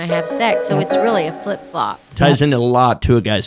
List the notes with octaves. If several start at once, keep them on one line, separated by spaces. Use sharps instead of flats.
B4 D#5
C#4
B4 D#5
D#3
G#3 C#4 F#4
D#3